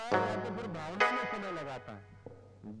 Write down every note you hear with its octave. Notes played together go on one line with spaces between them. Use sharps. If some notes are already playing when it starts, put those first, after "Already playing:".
G#2 F#3
G#4 B4 D#5 F#5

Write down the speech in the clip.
है, या तो फिर भावना में समय लगाता है,